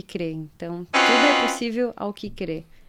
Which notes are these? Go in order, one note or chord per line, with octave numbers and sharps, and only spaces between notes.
C4 C#4 D#4 F4 F#4 B4